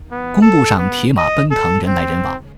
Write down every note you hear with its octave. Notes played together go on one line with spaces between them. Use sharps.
B3
A4
B3
D#5
A4
C4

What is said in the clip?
公路上铁马奔腾，人来人往，